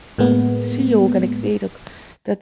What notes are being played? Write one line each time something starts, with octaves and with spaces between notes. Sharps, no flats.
A2 G#3 A#3 B3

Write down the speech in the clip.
zie ook en ik weet ook dat